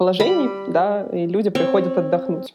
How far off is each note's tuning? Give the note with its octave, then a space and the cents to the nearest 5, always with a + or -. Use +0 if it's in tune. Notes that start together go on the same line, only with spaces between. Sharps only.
G3 +0 B5 +0
C4 +10 C#5 -20